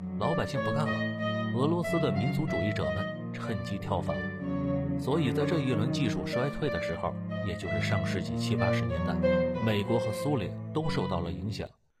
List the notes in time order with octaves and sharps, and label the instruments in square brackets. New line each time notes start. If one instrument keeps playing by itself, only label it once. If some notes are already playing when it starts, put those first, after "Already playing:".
Already playing: [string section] F2 D3 F#3
D5
A2 E3 C#5
D#5
A2 F#3 D#5
F2 C#3 F#3 E5
F5
G#2 D#3 F#3 E5
D#5
A#2 F3
D5
G2 D3 F#3
D5
E2 C#3 F#3 C#5
F#2 D3 F3
C#5
F#2 D#3 F#3
A2 F3 D5
D5
G#2 F3
D#5
G#2 D#3 F#3 E5
A#2 F3
D5
E2 B2 F#3 C#5
C5
A#2 F#3 B4
C5
A2 E3
F#2 C#3 F#3 B4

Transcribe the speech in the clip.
老百姓不干了，俄罗斯的民族主义者们趁机跳反了。所以在这一轮技术衰退的时候，也就是上世纪七八十年代。美国和苏联都受到了影响，